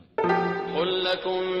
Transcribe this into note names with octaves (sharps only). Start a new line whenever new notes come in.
A4
F3
G4